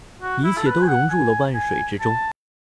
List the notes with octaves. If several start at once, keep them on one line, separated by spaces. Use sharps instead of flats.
F#4
E4
A4
B4
G#5
F#5
G#5
G#5
A5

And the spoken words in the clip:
一切都融入了万水之中。